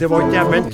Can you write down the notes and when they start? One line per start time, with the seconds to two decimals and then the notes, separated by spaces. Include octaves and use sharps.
0.10 D4
0.19 F2 E4
0.39 D3 F3
0.54 A#3